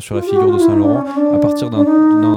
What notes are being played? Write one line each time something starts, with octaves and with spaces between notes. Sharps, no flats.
F4
G4
F#4
F4
E4
D#4
D4
C#4
C#4
D4
D4
D#4